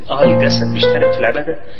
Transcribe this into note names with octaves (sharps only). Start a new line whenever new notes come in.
A#2 F3 C5
B4
C5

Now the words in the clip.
آه الجسد بيشترك في العبادة